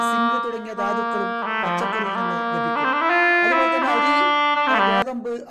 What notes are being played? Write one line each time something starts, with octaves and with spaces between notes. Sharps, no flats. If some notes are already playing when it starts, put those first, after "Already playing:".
Already playing: A#3
A#3
G3
A3
F3
G3
A3
G3
A#3
D4
C4
D4
E4
F4
E4
C4
D4
D4
C4
A3
G3